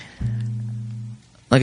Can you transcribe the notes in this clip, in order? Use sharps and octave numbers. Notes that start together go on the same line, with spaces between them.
A#2 G#3